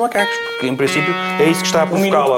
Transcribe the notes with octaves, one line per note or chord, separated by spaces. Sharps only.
A#4
F#3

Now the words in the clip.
macacos, porque em princípio é isso que está a Um minuto provocá-la.